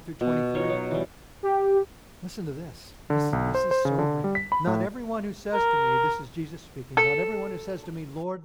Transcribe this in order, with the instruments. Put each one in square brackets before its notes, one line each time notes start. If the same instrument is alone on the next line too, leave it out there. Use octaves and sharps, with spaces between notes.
[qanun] B2
D#4 F4 C#5
F#3
E3 G3
[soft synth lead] G4
[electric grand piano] D3
B1
C5
C5
C#3
D3
G3
B6
B5
A2
[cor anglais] A#4
[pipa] A4